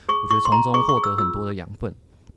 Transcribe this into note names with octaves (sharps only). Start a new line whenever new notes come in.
G#4 C#6
E4 C#6
C6
E4 A#5
G#4 C#6
C#6
G#4
E6
F4 E6